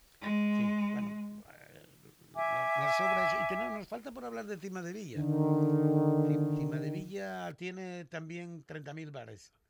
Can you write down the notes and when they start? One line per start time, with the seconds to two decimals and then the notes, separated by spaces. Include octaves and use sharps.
0.22 G#3
2.35 E5 G#5 D6
5.16 D3 D#3